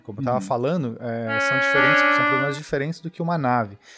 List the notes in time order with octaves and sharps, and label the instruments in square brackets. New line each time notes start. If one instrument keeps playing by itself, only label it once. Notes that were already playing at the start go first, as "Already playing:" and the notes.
[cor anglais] C#4
[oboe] D4